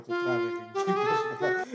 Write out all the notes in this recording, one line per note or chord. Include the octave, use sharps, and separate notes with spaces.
F4
G4
G4
G#4
A4
F#4